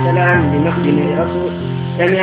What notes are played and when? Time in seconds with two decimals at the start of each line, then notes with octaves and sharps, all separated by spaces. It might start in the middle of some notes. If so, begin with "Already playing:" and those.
Already playing: C3
0.34 F2
0.76 F3
1.18 F2
1.60 C3